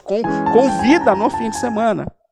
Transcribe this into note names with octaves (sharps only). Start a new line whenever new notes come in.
E3 G#3 C#4 G#5
A5
G5
G#5
A5
A#5
A#5
A5
G#5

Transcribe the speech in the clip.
com, com vida no fim de semana.